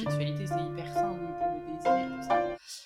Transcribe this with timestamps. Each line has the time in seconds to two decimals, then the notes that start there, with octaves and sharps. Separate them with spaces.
0.06 D3 D5
0.51 F4
0.95 F4
1.41 F4
1.85 C4 C5 F5
2.30 F4 D5 G5